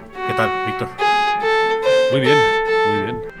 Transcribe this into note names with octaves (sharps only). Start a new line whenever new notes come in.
F#4
G#4
A4
C5
A4
A4